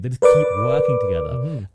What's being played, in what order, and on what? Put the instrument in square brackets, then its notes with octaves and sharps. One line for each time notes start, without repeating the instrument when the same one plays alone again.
[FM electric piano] A#4 B4 D5 D6